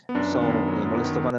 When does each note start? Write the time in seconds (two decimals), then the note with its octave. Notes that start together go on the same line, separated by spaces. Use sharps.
0.09 B3
0.15 F#2 D4
0.33 D#3
0.42 B3
0.50 F#2
0.68 F#3 B3
0.85 F#2
0.95 B3
1.04 D#3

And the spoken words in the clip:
są molestowane